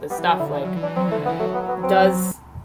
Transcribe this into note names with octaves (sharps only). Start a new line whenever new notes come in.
G3 B3
E3
F#3
D3 E4
E3 D4
F#3
E3
D4
F#3 C4
E3 A3
D3
B3
E3
F#3 A3
B3
B3
C4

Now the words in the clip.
this stuff. Like, does